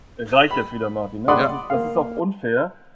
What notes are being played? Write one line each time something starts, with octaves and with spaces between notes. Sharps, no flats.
B5
D5 F#5 B5 C6 D#6
A#3 F5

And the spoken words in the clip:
Reicht jetzt wieder, Martin. Ne? Ja. Das, ist, das ist auch unfair.